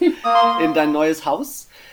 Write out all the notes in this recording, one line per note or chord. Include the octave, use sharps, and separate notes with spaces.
A#3 D#6
C6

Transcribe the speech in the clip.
in dein neues Haus.